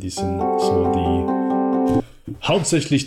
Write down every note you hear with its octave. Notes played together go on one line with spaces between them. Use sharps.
G3
C4 F#4 A4
G3
C4 F#4 A4
G3
C4 F#4 A4
G3
C4 F#4 A4